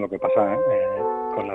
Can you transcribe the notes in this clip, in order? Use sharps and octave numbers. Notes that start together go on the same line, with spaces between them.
C5
B3 F#4 A4